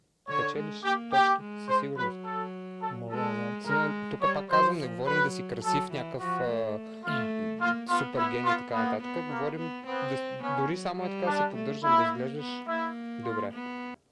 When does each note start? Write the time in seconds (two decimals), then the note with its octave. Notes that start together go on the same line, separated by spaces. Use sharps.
0.28 D3 C#5
0.57 G#3
0.84 A#3 G4
1.12 G4
1.41 G#3
1.68 C5
1.97 F#3 B4
2.25 A4
2.82 A4
3.10 G#3 A4
3.66 G#3 A#4
4.22 G3 C#5
4.51 F#3 C5
4.79 F3
5.07 F#3 B4
5.64 F#3 A4
5.92 E3
6.19 F3 F#4
6.47 A3
7.04 A3 F4
7.61 A#3 F4
7.89 B3 F4
8.16 B3 E4
8.45 F4
8.73 A#3 B3
9.02 B3
9.30 A#3
9.58 B3
9.86 B3 C4
10.43 B3 C#4
10.70 F#3
10.98 G3
11.26 D4
11.55 A3
11.84 A#3 E4
12.40 B3
12.68 A#3 E4
13.24 F4
13.52 B3